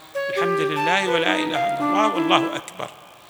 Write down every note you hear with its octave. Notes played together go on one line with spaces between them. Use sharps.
C#5
G4
A5
B4
D#4
F5
D4
E4